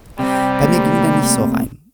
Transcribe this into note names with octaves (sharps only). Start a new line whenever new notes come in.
C3 G3 C4 G5
A3 A#3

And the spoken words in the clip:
bei mir ging der nicht so rein.